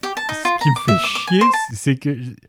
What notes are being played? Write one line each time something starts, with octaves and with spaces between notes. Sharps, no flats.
G4
A5
D#4
F4
A#5
D6
E5
D6
D6
G#5
C5
A5